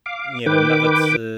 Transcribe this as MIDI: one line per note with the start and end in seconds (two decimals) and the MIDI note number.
0.06 0.39 77
0.06 0.39 86
0.46 1.16 51
0.46 1.16 71
0.46 1.16 79
0.46 1.16 86